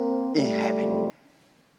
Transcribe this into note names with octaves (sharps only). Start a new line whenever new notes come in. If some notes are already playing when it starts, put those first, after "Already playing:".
Already playing: A#3 C4
G3 A3
F#1 F2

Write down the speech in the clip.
in heaven.